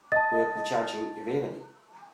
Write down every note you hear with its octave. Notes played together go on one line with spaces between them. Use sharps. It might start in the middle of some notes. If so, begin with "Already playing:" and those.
D#5 A5 A6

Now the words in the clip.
关过将近一万个人，